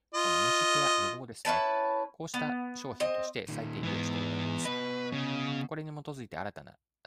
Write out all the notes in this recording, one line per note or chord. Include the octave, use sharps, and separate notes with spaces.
F4 D#5
C#4 E4 B4 A5
B3
C4 D#5
A#2 D#3
G#2 E3 B3
B3 B4 D#5
C#3